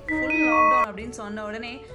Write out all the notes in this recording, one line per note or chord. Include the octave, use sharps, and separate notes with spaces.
D#4 B6
D#4 D#7
C#6